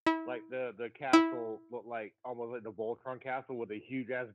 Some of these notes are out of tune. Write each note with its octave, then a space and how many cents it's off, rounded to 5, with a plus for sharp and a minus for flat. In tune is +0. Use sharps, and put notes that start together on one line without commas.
E4 -30
E4 -10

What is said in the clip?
like the the castle looked like almost like the Voltron castle with a huge ass